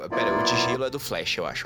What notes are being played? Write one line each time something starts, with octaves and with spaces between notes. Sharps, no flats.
F#3 A#3 B3 E4 F4 D5